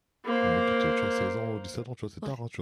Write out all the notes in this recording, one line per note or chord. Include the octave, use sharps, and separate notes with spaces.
A#3 C5